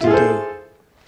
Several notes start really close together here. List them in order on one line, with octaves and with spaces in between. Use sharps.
E4 F4 G#4 A4 C5